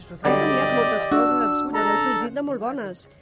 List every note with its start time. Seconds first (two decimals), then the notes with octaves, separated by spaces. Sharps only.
0.25 D3 F#3 G3 G4 D5 D#5
1.12 D4 F#4 E6
1.74 A4 A#5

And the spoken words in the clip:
Han canviat moltes coses, però n'han sorgit de molt bones.